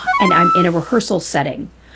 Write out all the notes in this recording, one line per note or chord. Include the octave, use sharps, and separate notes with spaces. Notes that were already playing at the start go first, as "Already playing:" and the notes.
F#5
C#6
B5
C6
E6